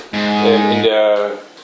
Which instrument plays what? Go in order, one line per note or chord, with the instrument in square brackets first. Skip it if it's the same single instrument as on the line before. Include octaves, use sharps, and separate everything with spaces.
[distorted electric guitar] G#2 [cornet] G#3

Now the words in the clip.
Ähm, in der,